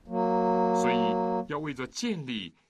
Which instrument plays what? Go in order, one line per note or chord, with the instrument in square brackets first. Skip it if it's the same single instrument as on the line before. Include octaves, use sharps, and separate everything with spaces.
[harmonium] F#3 A#3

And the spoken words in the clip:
所以要为着建立